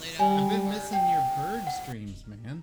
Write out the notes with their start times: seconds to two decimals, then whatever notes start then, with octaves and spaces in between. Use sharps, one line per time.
0.19 G3 G#5
0.93 G5
1.67 F#5